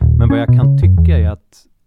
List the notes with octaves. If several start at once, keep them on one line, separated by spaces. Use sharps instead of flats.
D#1
C#4
B2
C#3
F#2
E2